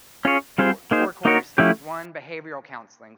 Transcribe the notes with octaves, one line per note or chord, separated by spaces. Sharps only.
C#4 F4 G#4 C#5
G3 C4 F4 G#4 C5
A#3 D#4 G#4 C5
A#3 D#4 F#4 A#4 C#5
F3 A3 C#4 E4 G4